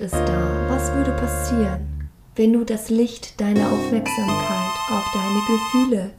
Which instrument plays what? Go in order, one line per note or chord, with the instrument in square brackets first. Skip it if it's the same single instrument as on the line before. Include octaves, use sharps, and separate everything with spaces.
[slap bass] D2 [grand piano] A#3 F4 D#5 [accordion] C5 C#5 F5
[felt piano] C2 G2 C4 [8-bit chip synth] F#4
[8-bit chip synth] A5 B5 [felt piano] D7 D#7
[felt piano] G1 [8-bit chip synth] A5 C6 D#6
[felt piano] E5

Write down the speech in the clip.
ist da? Was würde passieren? wenn du das Licht deiner Aufmerksamkeit auf deine Gefühle